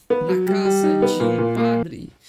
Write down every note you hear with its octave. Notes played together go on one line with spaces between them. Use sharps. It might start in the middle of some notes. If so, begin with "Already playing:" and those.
B3
F#3
G3
G3
D#4
B3
A#2
A#2
A#3